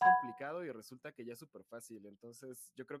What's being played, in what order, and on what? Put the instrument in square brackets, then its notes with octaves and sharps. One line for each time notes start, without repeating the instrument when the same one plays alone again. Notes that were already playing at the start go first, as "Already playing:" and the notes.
[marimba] F#5 B5 G#6